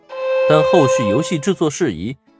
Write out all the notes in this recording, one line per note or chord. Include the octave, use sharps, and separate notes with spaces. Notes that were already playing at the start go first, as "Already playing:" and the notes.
C5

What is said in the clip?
但后续游戏制作事宜，